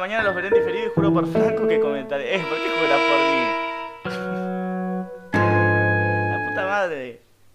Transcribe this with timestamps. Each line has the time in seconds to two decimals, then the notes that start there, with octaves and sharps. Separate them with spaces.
0.19 A6
0.52 A#4
0.97 E3
1.35 A3
2.36 E4 A#4
4.05 F#3 B4 F6 F#6
5.34 G#2 F3 D4 A4 C5 G#5